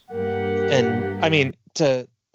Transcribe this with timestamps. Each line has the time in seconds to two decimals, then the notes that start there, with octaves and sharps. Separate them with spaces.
0.10 G2 A#3 G4 A#4 F#5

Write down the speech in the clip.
And I mean, to